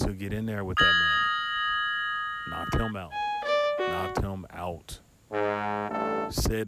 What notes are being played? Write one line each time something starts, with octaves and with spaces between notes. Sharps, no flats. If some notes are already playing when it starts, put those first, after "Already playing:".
D#6 F6 G#6 A#6 F#7
G#5
D5
F#4
G#2
A1 G2 A3 A4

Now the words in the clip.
to get in there with that man. Knocked him out. Knocked him out. Said